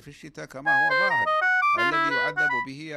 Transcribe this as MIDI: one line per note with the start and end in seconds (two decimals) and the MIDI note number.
0.66 0.90 80
0.90 1.09 72
1.10 1.26 82
1.26 1.37 75
1.42 1.59 78
1.62 1.75 86
1.78 1.89 65
1.92 2.06 64
2.10 2.28 71
2.37 2.49 78
2.49 2.61 83